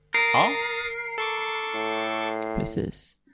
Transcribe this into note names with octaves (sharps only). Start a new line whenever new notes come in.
A#4 D#6 A6 C7 C#7
A4 C#6 D6
A2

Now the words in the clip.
Ja, Precis.